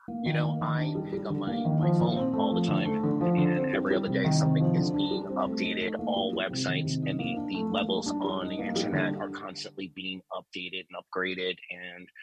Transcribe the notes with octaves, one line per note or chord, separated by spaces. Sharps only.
A#3
D#3
A#3
D#3
D4
G3
G3
D3
A#3
D#3
F3
A#2
C4
A3
F3
D3
A3
D3
F3
D3
C4
G3
G3
C3
D#3
C3
F3
D3
D4
G3
C4
A3
D#4
A3
A#3
G3
G3
C3
D#3
C3
D#4
A#3
D4
A3
A#3
G3
D4
G3
D#4
A#3
G3
D3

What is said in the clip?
You know, I pick up my my phone all the time, and every other day something is being updated. All websites and the the levels on the internet are constantly being updated and upgraded and